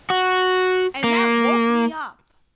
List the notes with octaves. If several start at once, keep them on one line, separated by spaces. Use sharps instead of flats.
F#4
A#3